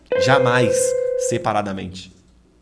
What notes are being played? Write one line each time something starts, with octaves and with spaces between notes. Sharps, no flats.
B4 C5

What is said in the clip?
jamais separadamente.